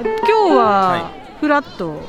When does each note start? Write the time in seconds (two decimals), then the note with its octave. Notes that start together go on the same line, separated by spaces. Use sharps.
0.05 A4
0.23 A#4
0.50 G4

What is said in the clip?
今日は、はフラット。